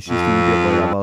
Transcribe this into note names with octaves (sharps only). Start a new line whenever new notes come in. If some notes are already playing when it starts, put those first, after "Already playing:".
F2